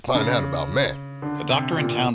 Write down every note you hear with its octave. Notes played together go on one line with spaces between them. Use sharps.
C#3
D3
C3
A#2